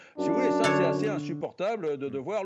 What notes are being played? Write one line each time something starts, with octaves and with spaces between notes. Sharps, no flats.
F#2 D4
D3 C#5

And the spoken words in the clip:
Si vous voulez, ça, c'est assez insupportable de, de voir.